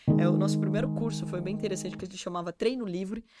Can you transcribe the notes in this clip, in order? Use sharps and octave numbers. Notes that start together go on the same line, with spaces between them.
D#3 G#3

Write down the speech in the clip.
É, o nosso primeiro curso foi bem interessante que a gente chamava treino livre,